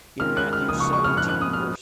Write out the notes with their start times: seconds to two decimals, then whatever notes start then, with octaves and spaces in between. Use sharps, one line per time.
0.20 D#3 G#3 C#4 F4 A#4 F6
0.37 F#6
0.53 F6
0.68 C#2 C#3 F3 A#3 D#6
0.80 C#6
0.93 C#6
1.04 F6
1.17 G#2 F3 A#3 C#4 F#6
1.29 F#6
1.41 D#6
1.53 F6